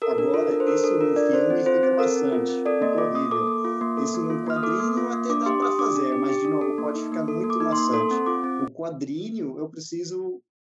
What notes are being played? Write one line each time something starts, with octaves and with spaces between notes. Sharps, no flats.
A4 A#4
D4 A#4
F4 A4
D4 A#4
C5
A4 A#4
D4 A4
F4 A#4
D4 D5
A4 C5
C4
F4 C5
C4
A4 A#4
C4
F4
C4
A4 D5
A#3 D#5
F4 D6
A#3 D#6
A4 D6
A#3
F4
A#3
A4
A#3
F4
A#3 F6
D#6
A4 D6
A#3
F4
A#3
D4 D6
G4 C6
G4 D#6
D4 D6
D4
G4
G4
D4
A4
A#3
D#4
A#3
A4
A#3
D6
D#4
C6
A#3
A4 C6
C4
F4 D6
C4